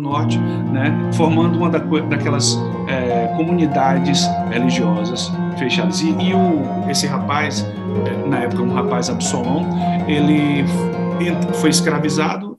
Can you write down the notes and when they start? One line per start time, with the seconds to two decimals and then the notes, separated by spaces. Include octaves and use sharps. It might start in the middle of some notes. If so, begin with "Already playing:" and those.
Already playing: D#4
0.11 A#2
0.29 F3
0.48 A#2
0.66 A#2
0.86 F3
1.04 A#2
1.22 A#2 C#4
1.42 F3
1.47 D#4
1.60 F3
1.72 C#4
1.79 F3
1.97 A#2 D#4
2.10 G#4
2.17 A#2
2.22 F#4
2.35 A#2
2.47 A#4
2.54 F3
2.71 F#2 C5
2.90 F#2
3.10 F3 F5
3.28 F3
3.47 F#2 F#5
3.65 F3
3.71 F5
3.84 F3
3.96 F#5
4.02 F#2
4.21 F#2 F5
4.40 F3
4.47 F#5
4.58 F3
4.72 G#5
4.78 F3
4.96 F3 F#5
5.15 F#2
5.33 F3
5.52 F3
5.70 F#3
5.90 F#3
6.06 G#2 G#5
6.19 F#5
6.27 F#3
6.33 F5
6.44 G#2 D#5
6.63 F#3 D#5
6.82 F#3 F5
7.01 F#3 F#5
7.20 G#2 D#5
7.38 G#2
7.56 G#2 C#5
7.76 F#3
7.88 G#4
7.95 G#2 A#4
8.13 G#2 F#4
8.32 F#3 F4
8.50 F#3 F#4
8.68 F#2 G#4
8.87 F3 F#5
9.06 F#2 F#5
9.25 F#2 F#5
9.44 F3 G#5
9.62 F#2 F#5
9.80 F3 F5
9.99 F#2 F#5
10.18 F3 D#5
10.36 F3 C#5
10.55 F#2 C5
10.74 F3 A#4
10.93 F3 C5
11.11 F#2 C#5
11.29 F3 D#5
11.48 F3 A#4
11.67 F2
11.87 D#3
12.04 F#3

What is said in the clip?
Norte, né, formando uma da, daquelas é, comunidades religiosas fechadas. E, e o, esse rapaz na época um rapaz Absalom, ele foi escravizado